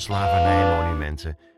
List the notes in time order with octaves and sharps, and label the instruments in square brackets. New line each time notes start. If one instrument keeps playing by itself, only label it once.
[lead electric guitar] B4 F5
[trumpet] D4